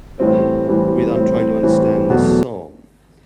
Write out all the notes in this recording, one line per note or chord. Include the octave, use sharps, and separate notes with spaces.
A2 E3 G3 C4
A2 E3 G3 C4
A2 E3 G3 C4
A2 E3 G3 C4
E2 B2 F#3 A3